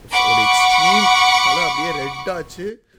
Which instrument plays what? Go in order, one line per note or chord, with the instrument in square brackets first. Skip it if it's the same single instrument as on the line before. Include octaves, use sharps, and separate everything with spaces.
[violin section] F#5 B5 C#6 D6